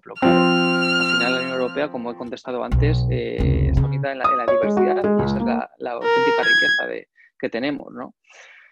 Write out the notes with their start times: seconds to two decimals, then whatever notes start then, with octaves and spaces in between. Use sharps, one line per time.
0.22 F3 C4 F6
2.71 B1
3.38 F1 C#2
3.77 C#3
4.24 D#6
4.48 C#5
4.63 G#3
4.77 F#4
5.04 G#3
5.19 C#2
5.40 A#3
6.04 A#4
6.45 G#6